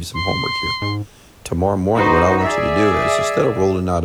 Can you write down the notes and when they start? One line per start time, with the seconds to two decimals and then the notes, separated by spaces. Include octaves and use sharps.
0.14 C6
0.82 G#2
1.96 D#4 F#4 B4 C5
2.41 G#4 D5 E5